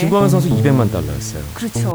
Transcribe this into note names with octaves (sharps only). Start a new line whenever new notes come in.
C#3
A2
A#2